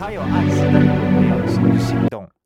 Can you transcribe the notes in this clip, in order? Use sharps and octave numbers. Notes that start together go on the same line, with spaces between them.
G2 D3 F#3 B3 D4
A#2 F#3 A#3 C#4 E4